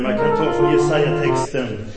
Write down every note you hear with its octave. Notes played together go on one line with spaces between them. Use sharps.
G#3
A#4
A4
F4
F4
D3
D#3
F4
C3